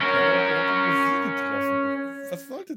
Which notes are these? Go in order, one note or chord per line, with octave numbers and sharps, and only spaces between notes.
C#4 A#4